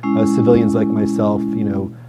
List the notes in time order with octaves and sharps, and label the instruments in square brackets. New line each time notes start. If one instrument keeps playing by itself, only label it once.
[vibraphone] G#3 C#4 E4